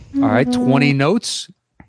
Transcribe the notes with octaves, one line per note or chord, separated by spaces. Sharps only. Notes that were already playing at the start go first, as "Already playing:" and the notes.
C#4
B3
B3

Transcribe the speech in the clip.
All right, 20 notes.